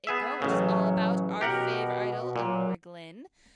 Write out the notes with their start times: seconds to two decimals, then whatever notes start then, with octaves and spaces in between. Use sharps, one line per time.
0.07 B3 G#4 E5
0.42 A1 C#3 F#3
1.41 B2 G4 A#4 F#5
2.36 A#2 F#3